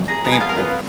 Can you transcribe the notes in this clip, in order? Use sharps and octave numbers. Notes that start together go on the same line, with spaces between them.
G#4 A#5
B3 A#5
G#5
F4 F5
A#4
B3 B4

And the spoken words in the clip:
de tempo.